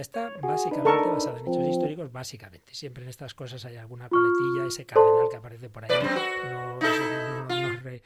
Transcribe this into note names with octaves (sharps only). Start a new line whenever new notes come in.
C#5
F#4 G#4
D4 D#4 B4
A4 A#4 C#6
F3 C4
F4 C#6 F6
A4 C5 D5 A5 C6
A2 B4 D5
F#2 C4
F#4
D#4 E4 A4
F4